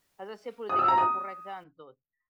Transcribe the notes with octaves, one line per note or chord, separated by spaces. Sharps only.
D#6
E6
A#5
D#6